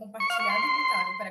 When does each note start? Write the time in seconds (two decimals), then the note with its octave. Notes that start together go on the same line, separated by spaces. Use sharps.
0.20 C#6
0.30 F5
0.40 C#6
0.49 C6